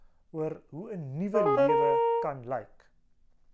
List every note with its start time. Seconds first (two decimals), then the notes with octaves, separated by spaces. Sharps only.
1.34 G#3
1.46 G#4
1.57 C#4
1.69 A#4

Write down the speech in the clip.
oor hoe 'n nuwe lewe kan lyk.